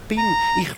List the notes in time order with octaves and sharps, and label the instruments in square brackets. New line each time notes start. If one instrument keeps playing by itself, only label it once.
[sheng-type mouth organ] A#5